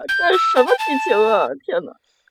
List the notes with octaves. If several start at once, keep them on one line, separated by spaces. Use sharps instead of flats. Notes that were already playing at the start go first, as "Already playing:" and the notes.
G6
E6
A5
G5
A5